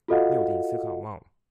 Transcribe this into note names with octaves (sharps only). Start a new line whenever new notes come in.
F4 F#4 A4 D#5 F5 F#5